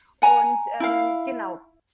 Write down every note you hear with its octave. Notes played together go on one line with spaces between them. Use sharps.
F#5 G#5 A#5
E4 F5